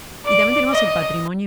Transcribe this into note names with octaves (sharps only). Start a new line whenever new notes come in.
D5
D#5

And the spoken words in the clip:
Y también tenemos el patrimonio